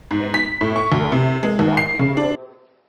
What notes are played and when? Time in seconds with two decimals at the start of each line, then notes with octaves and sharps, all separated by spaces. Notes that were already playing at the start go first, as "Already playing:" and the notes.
0.11 G#2
0.34 B6
0.61 A2
0.76 C#6
0.92 D2
1.12 C3
1.43 G#3
1.59 D#2
1.77 C7
1.99 C#3
2.17 D4